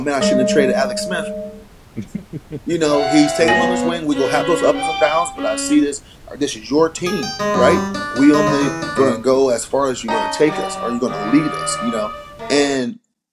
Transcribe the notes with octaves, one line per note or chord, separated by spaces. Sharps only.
G3 G#3 A4 D#5
C4 E4 F5 F#5
B3 C5 C#5 F5 G#5 A#6 F#7
C#4 B4
G5 D6
C#4
G#4
G5
G#3
F#2
G3
D4
D4
G#3
C#3
E3
D4
A2
C#4 D#4 D#5 A5
F#3 D5 D6
D#2 D5 D#6
A3 A#4